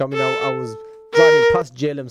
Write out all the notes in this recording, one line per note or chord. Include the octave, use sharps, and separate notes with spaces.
A4
A#4